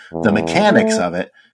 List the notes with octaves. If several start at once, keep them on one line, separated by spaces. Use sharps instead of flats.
E2
A3